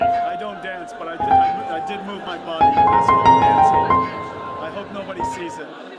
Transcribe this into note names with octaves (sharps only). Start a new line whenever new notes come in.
F5
G#5
G5
G#5
G#5
C6
A#5
C6
A#5
G#5
G5
A#5
C6
A#5